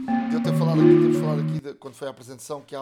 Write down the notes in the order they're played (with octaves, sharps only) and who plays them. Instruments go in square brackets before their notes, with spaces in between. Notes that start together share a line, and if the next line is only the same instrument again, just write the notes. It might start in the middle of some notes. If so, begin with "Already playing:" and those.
Already playing: [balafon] C4
A#3
D#3
D#4
A#3 F4
D#3